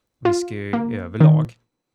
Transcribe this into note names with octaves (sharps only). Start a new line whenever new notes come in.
F4
A#3
D#3